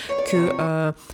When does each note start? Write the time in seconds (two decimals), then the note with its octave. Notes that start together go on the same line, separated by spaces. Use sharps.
0.09 E2 C#5
0.18 D5
0.27 C#5
0.35 C3 F3